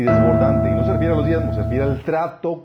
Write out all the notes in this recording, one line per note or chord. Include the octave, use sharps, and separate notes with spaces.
D#2 A2 E5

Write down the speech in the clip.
desbordante. Y no se refiere a los diezmos, se refiere al trato